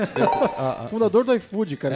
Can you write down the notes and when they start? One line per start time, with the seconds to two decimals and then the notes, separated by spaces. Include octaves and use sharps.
0.16 B4
0.21 D5
0.27 A#5
0.32 G5